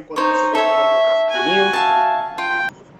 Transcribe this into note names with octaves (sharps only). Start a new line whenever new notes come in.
D#4 C5 C#5
A4 C#5 E5
F#4 G#5
E5 F5 A5
F4 G5